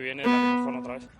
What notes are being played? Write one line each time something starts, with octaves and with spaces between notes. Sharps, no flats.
B3